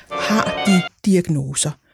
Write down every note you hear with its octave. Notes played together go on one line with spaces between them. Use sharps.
F#2 D3 F3 D5
C#5
D5
D#5
F#5
F5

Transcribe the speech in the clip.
Har de diagnoser?